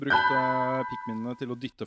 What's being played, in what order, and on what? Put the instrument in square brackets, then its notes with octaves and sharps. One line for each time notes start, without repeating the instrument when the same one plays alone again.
[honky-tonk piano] A5 B5 F#6 G6